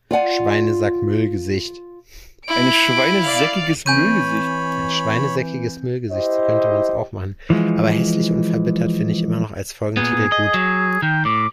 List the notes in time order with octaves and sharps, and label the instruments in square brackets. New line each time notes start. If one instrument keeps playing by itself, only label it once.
[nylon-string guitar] F4 D5 F#5 G#5
[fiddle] E4 [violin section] D7
[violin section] D5 F5
[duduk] E3 [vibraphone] C4 [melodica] C#5 B5 [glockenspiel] G#5 G6 D#7
[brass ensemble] E4 G4 C5 D#5
[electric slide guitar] E3 F3 G#3
[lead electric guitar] A#2 B3 [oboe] G#4
[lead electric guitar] D#5
F#3
[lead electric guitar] D#3 [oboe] G5
[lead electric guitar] A2 [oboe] D6